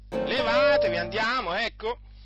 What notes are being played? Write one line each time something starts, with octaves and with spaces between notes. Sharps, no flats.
D#3 F3 F#3 A3 C4 C#4
E2 G2 D5 A#5
A2